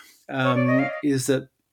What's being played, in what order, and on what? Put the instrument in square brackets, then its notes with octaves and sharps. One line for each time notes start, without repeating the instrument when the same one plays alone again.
[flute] C#5
D5
D#5
F5